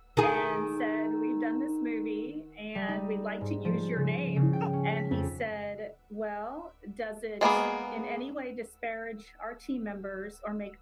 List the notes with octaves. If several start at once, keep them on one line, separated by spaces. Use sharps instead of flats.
D#3 G#4
G3
D#4
G#2
F3
C#3
C#3
G5
C#4
B6
F2
G#3 A#3 B3 G#4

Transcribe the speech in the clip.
and said, We've done this movie and we'd like to use your name. And he said, Well, does it in any way disparage our team members or make